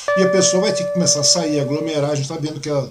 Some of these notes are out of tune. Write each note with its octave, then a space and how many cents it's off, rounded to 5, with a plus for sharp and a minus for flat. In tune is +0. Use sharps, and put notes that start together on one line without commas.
D5 -20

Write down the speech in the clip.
E a pessoa vai ter que começar a sair, aglomerar. A gente está vendo que